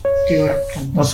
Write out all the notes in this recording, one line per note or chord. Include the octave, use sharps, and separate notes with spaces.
C#5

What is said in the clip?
言われたあ、す。